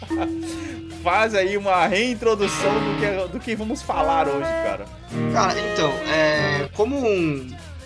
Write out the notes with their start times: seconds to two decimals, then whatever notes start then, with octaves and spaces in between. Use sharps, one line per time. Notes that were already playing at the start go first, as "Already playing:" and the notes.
0.10 E4
2.42 D3 D#3
2.60 C#4 G#4
3.93 C#4
4.40 E4
5.11 A#2 D#3 G3
5.49 F3 G#4 D#5
6.01 D#4 C#5
6.36 C#3 G3 C#4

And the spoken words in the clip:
faz aí uma reintrodução do que, do que vamos falar hoje, cara. Cara, então, é, como um